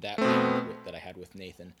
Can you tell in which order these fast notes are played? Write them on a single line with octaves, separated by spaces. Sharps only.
A3 C4 B2 B3